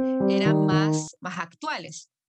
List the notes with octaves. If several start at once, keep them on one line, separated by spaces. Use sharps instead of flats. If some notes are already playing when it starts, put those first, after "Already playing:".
Already playing: C4
G3
D#3
D#3